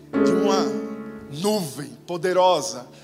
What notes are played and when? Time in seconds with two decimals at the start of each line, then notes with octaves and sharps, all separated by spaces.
0.13 G#3 A3 C#4 A4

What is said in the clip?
de uma nuvem poderosa,